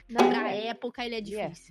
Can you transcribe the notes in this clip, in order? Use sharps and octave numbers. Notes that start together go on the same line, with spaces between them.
B3 G4 G#4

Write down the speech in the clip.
Não, pra é. época, ele é difícil.